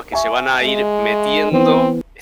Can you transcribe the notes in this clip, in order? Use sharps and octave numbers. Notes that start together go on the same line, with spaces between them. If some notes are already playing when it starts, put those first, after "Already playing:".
E5 G#5 C#6
G#3
E3 B3 C4 C5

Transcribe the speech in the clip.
es que se van a ir metiendo